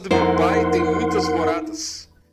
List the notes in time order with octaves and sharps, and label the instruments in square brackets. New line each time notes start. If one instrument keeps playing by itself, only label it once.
[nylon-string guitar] F2 A#3 C5 [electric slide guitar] D#4 E4 [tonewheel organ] A#4 F#5 C6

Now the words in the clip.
do meu pai tem muitas moradas,